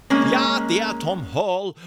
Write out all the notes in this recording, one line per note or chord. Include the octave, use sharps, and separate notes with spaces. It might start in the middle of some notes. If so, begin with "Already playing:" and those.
G#3 A#3 C#4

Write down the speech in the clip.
Ja, der Tom Hall.